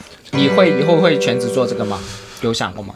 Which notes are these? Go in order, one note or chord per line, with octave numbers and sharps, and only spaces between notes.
F#3 G3 B4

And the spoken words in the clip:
你会以后会全职做这个吗？有想过吗？